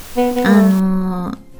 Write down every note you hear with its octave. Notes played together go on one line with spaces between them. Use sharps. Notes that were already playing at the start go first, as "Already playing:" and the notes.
B3
B3
A#3
A3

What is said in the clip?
あの